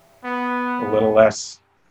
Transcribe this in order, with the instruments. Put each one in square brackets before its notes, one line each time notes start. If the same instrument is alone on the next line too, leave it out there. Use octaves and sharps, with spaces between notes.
[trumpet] B3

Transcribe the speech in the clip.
a little less